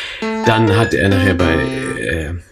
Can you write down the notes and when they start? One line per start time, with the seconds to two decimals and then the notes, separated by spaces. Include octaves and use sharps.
0.22 A3
0.44 A5
0.67 A#4
0.83 G#6
1.11 C4
1.39 C3